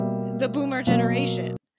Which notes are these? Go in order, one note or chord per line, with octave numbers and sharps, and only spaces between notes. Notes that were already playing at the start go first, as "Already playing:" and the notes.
Already playing: B2 G3 A#3 E5
B2 F#3 A#3 F5